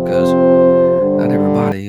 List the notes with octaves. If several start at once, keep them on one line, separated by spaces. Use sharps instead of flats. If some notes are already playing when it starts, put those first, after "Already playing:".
Already playing: F2 C3 F3 C4
C5
G2 D3 G3